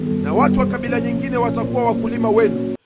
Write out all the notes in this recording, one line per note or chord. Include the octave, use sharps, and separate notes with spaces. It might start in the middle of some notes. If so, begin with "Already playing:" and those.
Already playing: F#2 D#3 G3 B3 A4
F#2
D#3 G3 B3
C2 C5
A#2 F3 A#3 C#4
C2
A#2 F3 A#3 C#4
A#2 C5
F#3 A#3 C#4
A#2
F#3 A#3 C#4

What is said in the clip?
na watu wa kabila nyingine watakuwa wakulima wenu